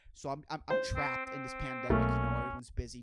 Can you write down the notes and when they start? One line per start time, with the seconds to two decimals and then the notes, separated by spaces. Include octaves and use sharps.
0.70 C5
0.96 C4
1.26 C4
1.90 B1 B2 A3 A#3 C#4